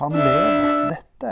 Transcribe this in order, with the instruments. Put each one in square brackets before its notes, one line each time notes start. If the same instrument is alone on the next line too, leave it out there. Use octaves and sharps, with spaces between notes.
[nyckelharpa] D4 E5